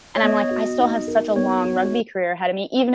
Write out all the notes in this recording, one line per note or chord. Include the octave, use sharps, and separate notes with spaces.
C#5
B3 D#5
F#4
D#4
A#4
B3 C#5
F#4